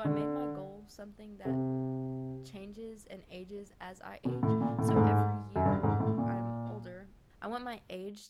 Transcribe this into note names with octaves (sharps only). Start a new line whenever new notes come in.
D3
C3
B2
A2
A#2
A2
A2
G#2
F#2
G2
G#2
A2
A#2